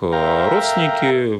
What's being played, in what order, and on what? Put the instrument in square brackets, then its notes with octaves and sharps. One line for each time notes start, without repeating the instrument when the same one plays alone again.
[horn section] A4 A#4 E5 [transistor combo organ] F5 G5 A#5